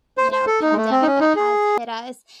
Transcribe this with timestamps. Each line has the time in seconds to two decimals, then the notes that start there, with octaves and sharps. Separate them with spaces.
0.18 C5
0.32 C5
0.47 A4
0.61 D#4
0.72 G#3
0.77 A3
0.91 C4
1.02 D#4
1.06 C#4
1.20 D#4
1.36 G#4